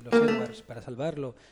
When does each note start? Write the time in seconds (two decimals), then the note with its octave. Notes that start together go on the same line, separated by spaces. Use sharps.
0.12 A#3
0.28 A3